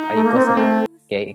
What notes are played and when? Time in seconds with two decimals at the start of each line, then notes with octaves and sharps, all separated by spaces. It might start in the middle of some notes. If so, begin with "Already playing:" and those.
Already playing: D#4
0.13 A3
0.24 A#3
0.34 C4
0.46 A#3
0.57 A3 C4